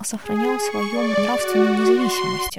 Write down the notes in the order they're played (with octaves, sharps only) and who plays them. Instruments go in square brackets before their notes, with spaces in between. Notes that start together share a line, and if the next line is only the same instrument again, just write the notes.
[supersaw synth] G#4
C#6
D5
F#4
C6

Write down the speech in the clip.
сохранял свою нравственную независимость